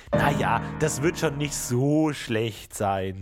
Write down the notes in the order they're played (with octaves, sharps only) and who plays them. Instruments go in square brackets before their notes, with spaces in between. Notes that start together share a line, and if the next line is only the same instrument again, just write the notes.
[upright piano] D#1 D#2 G#3 D5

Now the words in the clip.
naja, das wird schon nicht so schlecht sein.